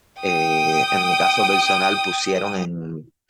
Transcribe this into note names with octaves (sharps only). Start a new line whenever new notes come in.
G5 D#6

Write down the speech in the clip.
en mi caso personal, pusieron en,